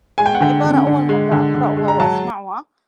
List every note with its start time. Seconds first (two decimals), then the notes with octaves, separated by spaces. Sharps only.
0.18 G#3 G#5
0.26 G5
0.35 F#5
0.40 D3 G5
0.64 D3
0.87 D3
1.09 G#3
1.32 D3
1.54 D3
1.77 G#3
1.88 A#5
2.00 F#3 A5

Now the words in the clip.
العبارة أول مرة أقرأها وأسمعها.